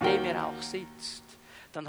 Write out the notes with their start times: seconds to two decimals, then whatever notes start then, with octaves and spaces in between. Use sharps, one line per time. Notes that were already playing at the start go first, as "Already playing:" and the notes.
0.01 D#2 F#4 A#4 G5